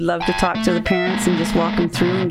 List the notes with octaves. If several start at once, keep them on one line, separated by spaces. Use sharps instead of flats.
G5 A5
A3
E5
G#3 A#3
C2 A#2